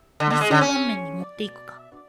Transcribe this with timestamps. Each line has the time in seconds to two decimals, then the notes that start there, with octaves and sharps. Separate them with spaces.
0.20 D3
0.30 D3
0.41 G#3
0.51 D3
0.61 C#4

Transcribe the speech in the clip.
理想盤面に持っていくか